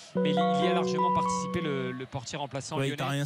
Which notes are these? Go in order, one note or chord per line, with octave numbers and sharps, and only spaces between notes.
F#3 B4
F5 C#6
F#4
B5
C#6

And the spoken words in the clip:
mais il, il y a largement participé le, le portier remplaçant Ouais, il t'a rien